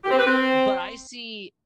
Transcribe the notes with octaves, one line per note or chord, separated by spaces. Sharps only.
G4
C4
B4
C4